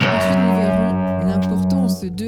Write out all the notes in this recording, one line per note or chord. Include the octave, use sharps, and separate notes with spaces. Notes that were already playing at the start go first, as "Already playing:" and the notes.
B1 F#2